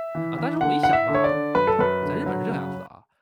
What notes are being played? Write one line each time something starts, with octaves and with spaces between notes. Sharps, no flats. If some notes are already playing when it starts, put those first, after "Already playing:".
Already playing: E5
E3
E3
D3 F#5
E4 F#5
E5
D3
C#5
D5
D3
F#2 B4
A4
F#2 B4
D3
F#3
C#3